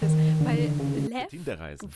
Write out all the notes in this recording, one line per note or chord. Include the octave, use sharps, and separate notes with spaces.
D#3
D3
D#3
D3
C#3